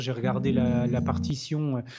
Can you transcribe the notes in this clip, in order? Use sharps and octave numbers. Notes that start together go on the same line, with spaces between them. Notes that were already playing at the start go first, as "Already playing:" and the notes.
G3
G#3
F2 G3 A#3
D3
F2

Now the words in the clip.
J'ai regardé la partition.